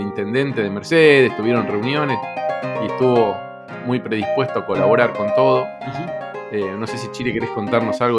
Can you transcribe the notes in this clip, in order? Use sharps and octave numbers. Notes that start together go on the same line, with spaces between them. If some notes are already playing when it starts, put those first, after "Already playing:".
Already playing: A#2 G3 A#3 G4 A#4
D#3 G#3 C4
G#4 C5
G#4 C5
F4 G#4
D#4 G4
A#2 F3 C4 D#4 G4
F4 G#4
G4 A#4
G#4 C5
G5 A#5
F5 G#5
D#5 G5
C#5 F5
C3 G3 C4 C5 D#5
A#4 C#5
A#4 C#5
C5 D#5
C#5 F5
A#2 F3 G#3
D#5 G5
C#5 F5
C#3 G#3 C4 C5 D#5
A#4 C#5
C5 D#5
D#5 G5
F5 G#5
C#3 G3 A#3 F5 G#5
F5 G#5
D#5 G5
C#5 F5
G#4 C5
A#4 C#5
C3 F3 G#3 G#4 C5
G4 A#4
C4 D#4
C4 D#4